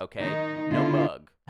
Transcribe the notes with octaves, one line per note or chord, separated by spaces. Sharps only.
D#3 D#4
D3 B3 E4 F4